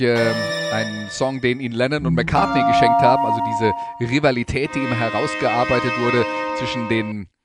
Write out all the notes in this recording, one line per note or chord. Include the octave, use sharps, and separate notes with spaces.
E3 D5 A6 A#6
C2 E3
C#4 F5 A#5 D6
D#4 C5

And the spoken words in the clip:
äh, einen Song, den ihnen Lennon und McCartney geschenkt haben, also diese Rivalität, die immer herausgearbeitet wurde zwischen den